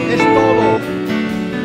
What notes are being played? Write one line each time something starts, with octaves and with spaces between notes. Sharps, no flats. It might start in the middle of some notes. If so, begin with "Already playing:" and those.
Already playing: E3
A2 A4
A2